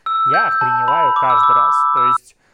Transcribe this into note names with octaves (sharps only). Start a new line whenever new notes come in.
E6
G6
A5
B5
D6
E6
D6
E6